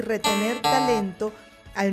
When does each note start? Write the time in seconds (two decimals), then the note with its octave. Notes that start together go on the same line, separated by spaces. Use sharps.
0.24 A3 D4
0.64 D3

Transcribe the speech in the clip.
retener talento al